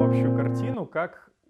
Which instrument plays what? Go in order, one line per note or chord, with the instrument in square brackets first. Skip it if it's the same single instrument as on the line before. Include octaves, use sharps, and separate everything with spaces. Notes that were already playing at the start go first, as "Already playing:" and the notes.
Already playing: [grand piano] A#2 C4